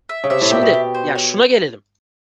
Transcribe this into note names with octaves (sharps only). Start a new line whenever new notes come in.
E5
C#3
C3 E5
A2
A#2 G4
B2
G4
C5
C#5